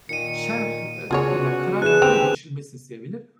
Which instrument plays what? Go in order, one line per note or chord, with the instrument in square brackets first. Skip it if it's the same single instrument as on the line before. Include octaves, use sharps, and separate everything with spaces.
[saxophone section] A#2 D#3 [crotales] C#7 D#7
[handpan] C#3 B3 D5 [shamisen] F4 G#4 C#5 [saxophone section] F#4
[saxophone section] D4 E4 [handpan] G#4 B4 [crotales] F#6 E7
[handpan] D3 [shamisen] C4 C5 G5 [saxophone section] G4 [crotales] F7